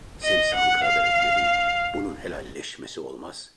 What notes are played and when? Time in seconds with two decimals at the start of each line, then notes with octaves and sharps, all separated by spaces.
0.23 D#5
0.54 F#5
0.83 F5